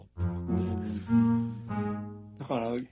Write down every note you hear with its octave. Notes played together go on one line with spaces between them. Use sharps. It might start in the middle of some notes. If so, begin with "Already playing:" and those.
F2 F3
F#2 F#3
A#2 A#3
G#2 G#3